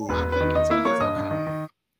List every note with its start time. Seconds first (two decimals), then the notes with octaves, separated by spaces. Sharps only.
0.09 E1 B4
0.25 E1
0.32 B4
0.41 D#3
0.55 D#3 D#4 D#5
0.70 A#3 E4 E5
0.85 A#3 C#5 C#6
1.01 G2 D#5 D#6
1.16 G2
1.31 D#3
1.47 D#3